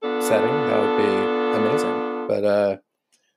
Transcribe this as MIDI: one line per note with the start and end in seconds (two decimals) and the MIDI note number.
0.03 2.26 59
0.03 2.26 62
0.03 2.26 65
0.03 2.26 69